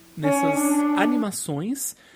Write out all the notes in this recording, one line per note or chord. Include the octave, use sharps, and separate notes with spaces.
C#4
D4